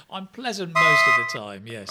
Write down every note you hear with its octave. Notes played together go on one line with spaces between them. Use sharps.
E5 C6 D#6